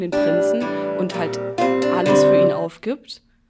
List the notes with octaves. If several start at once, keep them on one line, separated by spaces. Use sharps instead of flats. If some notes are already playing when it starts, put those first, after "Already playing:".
A2 E3 G3 D4 G4
A2 E3 G3 D4
A#2 G3 C4
A#2 G3 C4 F4
D4
D3 G3 C4